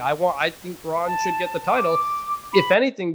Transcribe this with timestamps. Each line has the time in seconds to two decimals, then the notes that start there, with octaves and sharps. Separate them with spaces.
1.06 A5
1.44 A5
1.76 D6
2.52 B5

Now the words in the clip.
I want. I think Braun should get the title, if anything,